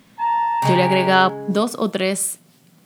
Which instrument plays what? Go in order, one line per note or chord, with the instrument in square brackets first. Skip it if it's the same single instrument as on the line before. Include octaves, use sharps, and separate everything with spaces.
[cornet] A5 [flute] A#5
[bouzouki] C#3 G#3 [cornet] G4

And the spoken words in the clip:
yo le agregaba dos o tres